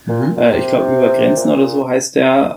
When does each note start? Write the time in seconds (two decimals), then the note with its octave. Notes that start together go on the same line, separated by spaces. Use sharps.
0.09 A#2
0.37 A#2
0.51 C3
1.36 A#2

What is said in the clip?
Mhm. Äh, ich glaube, über Grenzen oder so heißt der.